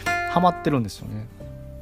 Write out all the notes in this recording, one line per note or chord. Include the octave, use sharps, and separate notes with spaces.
F4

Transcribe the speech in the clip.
ハマってるんですよね。